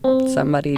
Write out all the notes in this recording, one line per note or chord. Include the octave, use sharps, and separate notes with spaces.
C4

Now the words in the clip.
somebody.